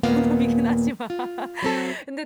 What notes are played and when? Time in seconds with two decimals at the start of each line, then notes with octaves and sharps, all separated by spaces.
0.03 D#2 A#2 A#3 B3 F5
1.10 F4
1.62 F#3 C4 A4